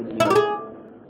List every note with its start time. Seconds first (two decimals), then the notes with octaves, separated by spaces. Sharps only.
0.20 E4
0.25 D#4
0.30 G4
0.35 G#4